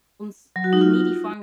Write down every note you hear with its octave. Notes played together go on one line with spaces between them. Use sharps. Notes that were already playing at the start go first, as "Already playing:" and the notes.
F#3
F#4
D#4
F4